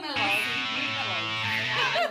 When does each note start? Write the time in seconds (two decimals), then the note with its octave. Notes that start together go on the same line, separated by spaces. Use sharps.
0.17 A2
0.27 B2
0.65 A2
0.76 B2
0.85 A2
1.44 G#2
1.51 A2
1.64 B2
1.76 C#3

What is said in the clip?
romance. melosos. Muito melosos. Ai, ai,